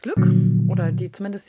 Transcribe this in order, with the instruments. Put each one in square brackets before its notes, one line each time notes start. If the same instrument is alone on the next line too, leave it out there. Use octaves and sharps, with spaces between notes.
[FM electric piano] A#2 D3 F3 F#3